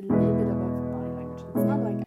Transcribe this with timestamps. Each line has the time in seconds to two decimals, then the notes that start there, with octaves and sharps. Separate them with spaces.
0.09 E2 B2 G#3 E4 B4
1.55 B2 G#3 E4 C#5